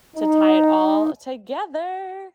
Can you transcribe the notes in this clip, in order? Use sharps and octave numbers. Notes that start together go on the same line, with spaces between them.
D#4